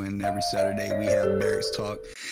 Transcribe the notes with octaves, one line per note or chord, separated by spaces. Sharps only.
D#5 F5
D5 E5
C#5 D#5
C5 D5
G4 A4
A4 B4